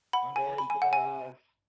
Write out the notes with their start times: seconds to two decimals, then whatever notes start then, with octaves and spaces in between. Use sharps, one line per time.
0.13 F#5 B5
0.36 G#5
0.58 B5
0.70 G#5
0.82 F#5
0.93 G#5